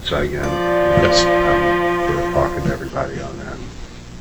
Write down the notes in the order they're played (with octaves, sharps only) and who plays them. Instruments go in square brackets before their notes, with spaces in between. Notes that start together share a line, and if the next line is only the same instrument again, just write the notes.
[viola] F3 [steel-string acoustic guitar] D5